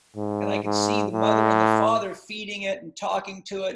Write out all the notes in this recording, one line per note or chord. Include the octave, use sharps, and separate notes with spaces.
G#2
G#2
A2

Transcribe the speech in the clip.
And I could see the mother and the father feeding it and talking to it,